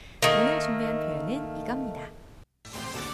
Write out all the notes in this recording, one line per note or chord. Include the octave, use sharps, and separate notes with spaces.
D#3 A3 A#3